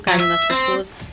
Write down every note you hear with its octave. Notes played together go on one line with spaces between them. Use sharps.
F#3
E5
C4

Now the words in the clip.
o carinho das pessoas,